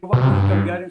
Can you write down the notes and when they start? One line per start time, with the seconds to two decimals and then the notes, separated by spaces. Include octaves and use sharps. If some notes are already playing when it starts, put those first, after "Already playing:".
0.13 B2
0.21 C3
0.30 G2